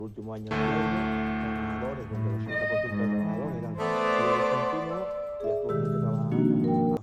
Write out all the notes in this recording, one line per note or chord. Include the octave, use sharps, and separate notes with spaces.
D2 A2 A3
A2
D#5
G#2
E3
A3 B3 C5 D5
D5 E6
G#4 E5
B2 D#3 G#3 G4 E6
F3 A#3 C4 D4 D#4 F#4
A#4 G5